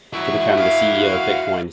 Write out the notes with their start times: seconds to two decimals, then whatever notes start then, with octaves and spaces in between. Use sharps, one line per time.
0.13 E4 F#4 E5 C#6
0.57 F5